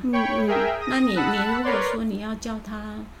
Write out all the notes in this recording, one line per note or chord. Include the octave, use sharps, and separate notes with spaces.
C#5 G5 B5 C#6
G#4 A#4 E5 G5
D#6 A#6
F#5 A5 B5 E6 F#6
A#4 B4 C#5 D5 C6